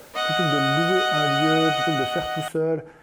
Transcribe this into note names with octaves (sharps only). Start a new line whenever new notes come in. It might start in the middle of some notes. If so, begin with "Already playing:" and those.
D#5 F#5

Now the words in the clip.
plutôt que de louer un lieu, plutôt que de faire tout seul,